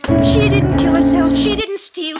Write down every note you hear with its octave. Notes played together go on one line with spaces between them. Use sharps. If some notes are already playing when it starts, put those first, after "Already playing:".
E1 A2 C#4 E4
E1 D2
A#1 F2 C#4